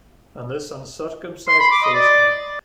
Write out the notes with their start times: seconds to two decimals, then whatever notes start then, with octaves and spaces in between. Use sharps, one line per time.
1.48 C6
1.60 B5
1.71 D6
1.82 D#5
1.94 D5